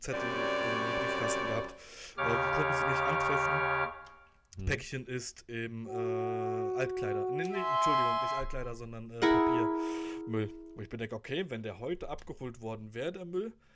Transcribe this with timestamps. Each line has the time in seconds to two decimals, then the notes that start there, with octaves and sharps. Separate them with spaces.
0.12 F#2 C3 G3 C#5 D5
2.18 D#2 C#3 G4 C#5 D6 F6
5.88 F#4
7.56 E5 G#5 C6
9.22 E4 G#4 A#4 F#5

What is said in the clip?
Zettel im, im Briefkasten gehabt. Äh, wir konnten sie nicht antreffen. Hm. Päckchen ist im äh, Altkleider. Nee, nee, Entschuldigung, nicht Altkleider, sondern äh, Papiermüll. Wo ich bedenke, okay, wenn der heute abgeholt worden wäre, der Müll,